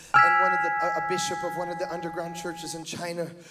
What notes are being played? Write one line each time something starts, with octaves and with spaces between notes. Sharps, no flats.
G#5 E6 F6 G#6 B6